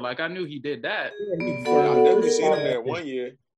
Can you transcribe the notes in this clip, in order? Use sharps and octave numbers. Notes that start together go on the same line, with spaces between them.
G#4
B3 D5
B3 F#4 A4 D5 F#5 B5
G#4 A#4
G#4 D5 D#5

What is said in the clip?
Like I knew he did that. Yeah, he, for yeah, I definitely seen him there one year.